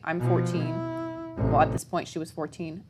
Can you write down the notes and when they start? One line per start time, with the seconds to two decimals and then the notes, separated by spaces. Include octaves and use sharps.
0.18 B2 F3
0.63 E4
1.36 A1 C3